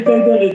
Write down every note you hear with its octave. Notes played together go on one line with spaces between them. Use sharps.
D5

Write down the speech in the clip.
и так далее, и